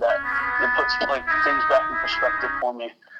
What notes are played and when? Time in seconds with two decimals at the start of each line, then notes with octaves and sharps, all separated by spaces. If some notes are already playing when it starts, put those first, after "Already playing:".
0.08 C#4
0.24 B3
0.32 C#4
0.39 B3
1.27 E4
1.31 D#4
1.93 E4
2.04 G#4
2.13 E4
2.23 D#4
2.38 C#4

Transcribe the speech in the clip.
that that puts like things back in perspective for me.